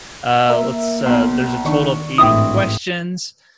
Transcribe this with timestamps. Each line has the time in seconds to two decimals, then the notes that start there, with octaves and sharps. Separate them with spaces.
0.49 A#3 A#4 E5
1.06 B1 C6
1.65 D#3 D4 C#6
2.18 A1 G#2 C4 E4 D#6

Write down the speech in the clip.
uh, let's, uh, there's a total of 80 questions.